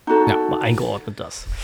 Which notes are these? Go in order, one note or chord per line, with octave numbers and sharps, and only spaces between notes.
D#4 F#4 A4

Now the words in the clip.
Ja. mal eingeordnet das.